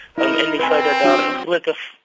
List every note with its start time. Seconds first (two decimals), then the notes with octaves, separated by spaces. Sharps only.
0.18 D#4 E4 A#4
0.60 C4 B4 G#5
1.04 D4 F#4